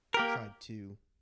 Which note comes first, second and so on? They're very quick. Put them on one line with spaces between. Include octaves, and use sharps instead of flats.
A#4 G4 A#3